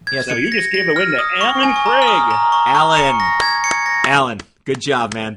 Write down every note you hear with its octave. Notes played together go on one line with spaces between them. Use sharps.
G#6
C#7
A#6
A#6
F6
D#6
C#6
G#5
C#6
A#5
F6
D#6
A#5
C#6
C#6
C#7
A#6
G#6
C#7
A#6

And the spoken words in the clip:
Yeah, so, so- you just gave a win to Alan Craig. Alan, Alan, good job, man.